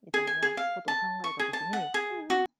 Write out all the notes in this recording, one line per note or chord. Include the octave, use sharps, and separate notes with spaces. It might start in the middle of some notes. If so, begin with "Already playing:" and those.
G#4
G#5
G#4
F5
A5
C#6
G#4
A5
F#5
G#4
F#4